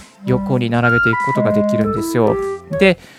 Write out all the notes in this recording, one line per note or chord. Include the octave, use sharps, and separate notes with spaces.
G3
F6
B5
G#3
A4
E4
G4
C#5